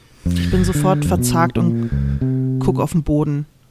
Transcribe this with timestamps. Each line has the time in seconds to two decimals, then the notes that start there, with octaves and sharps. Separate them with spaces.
0.26 F2
0.52 G1
0.75 D3
1.05 F2
1.18 B2
1.56 A#2
1.92 C#2
2.21 C3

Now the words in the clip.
Ich bin sofort verzagt und gucke auf den Boden